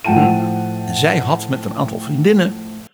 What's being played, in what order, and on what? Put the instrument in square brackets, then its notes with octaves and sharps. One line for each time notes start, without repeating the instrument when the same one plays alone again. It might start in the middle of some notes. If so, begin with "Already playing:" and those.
[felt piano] A2 F3 F#5 G5 A5 D#7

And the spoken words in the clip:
Hm. En zij had met een aantal vriendinnen